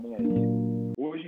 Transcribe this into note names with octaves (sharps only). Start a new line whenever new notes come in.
A#3
D4
F#3
A#2